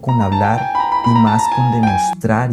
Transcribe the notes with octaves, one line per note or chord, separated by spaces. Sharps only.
A#5
A#5
A5
G5
G5
G#5
B5
A#5
B5
B5
A#5
A5
A#5
G#5
G5
G#5